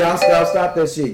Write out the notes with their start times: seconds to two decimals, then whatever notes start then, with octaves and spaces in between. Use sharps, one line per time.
0.22 C5 D5 G5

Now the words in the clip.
y'all stop, stop that shit.